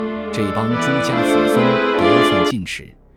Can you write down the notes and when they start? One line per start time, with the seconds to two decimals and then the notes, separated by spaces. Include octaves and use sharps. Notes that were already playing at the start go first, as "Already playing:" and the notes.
Already playing: A3 D4 F4
0.28 G#3 D4 A4
0.70 E3 B3 E4 B4 D5
1.12 A3 D4 F4 A4 C5
1.54 A3 C4 E4 G#4 B4
1.96 A3 D4 F4 G#4 D5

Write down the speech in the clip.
这帮朱家子孙得寸进尺，